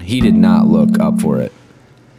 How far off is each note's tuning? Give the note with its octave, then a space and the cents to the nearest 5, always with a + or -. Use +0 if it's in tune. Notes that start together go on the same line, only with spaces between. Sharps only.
F#3 +0 A3 +0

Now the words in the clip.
He did not look up for it.